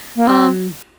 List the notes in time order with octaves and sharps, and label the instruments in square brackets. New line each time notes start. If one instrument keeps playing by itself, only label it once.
[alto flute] A#3
C4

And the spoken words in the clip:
Um,